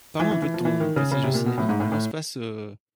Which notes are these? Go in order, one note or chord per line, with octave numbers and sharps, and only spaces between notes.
E3
E3
E3
F3
E3
D#3
C#3
C#3
C3
A#2
B2
A2
G#2
A2
A2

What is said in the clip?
Parlons un peu de ton passage au cinéma. Comment se passe euh,